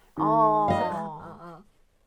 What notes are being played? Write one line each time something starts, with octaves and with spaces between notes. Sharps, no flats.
D#3
D#5 F5